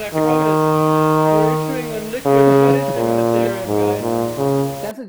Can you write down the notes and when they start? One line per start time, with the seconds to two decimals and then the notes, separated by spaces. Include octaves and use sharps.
0.15 D#3
2.26 C#3
2.96 A#2
3.67 G#2
4.01 A#2
4.38 C#3